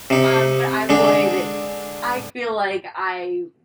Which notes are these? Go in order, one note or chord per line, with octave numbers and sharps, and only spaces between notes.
C3 D#4
D3 G#3 D4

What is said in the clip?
Um, but I would. I feel like I